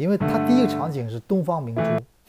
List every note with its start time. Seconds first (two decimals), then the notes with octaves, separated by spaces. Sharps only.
0.20 G2 D3 A3
1.76 E3 A3 E4